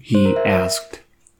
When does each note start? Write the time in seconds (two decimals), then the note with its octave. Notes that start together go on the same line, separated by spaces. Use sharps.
0.15 C5
0.25 A#4
0.36 E5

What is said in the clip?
he asked.